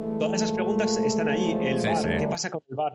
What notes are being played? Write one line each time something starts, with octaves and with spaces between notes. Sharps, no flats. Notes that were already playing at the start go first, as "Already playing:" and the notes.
Already playing: G2 E3 G#3 A3
A#2 F3 G#3
E2 C#3 F3 G#3
F#2 D3 G3